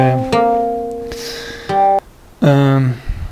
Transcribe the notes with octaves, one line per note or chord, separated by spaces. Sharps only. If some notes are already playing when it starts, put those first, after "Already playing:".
Already playing: C4
A#3
G3